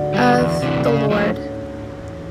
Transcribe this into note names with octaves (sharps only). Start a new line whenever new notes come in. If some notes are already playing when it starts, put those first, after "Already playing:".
Already playing: D5
G3 B3
E2
C3 E3
C#3
F3 A3